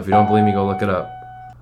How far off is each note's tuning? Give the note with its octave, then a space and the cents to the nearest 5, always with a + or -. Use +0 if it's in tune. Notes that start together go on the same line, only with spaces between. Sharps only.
F#5 +10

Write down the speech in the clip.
If you don't believe me, go look it up.